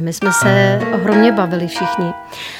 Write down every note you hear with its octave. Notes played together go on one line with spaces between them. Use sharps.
G4 A#4
B2 E5
A3 A#3
A#3 C#4 E4 G#5
A#3 G4 B4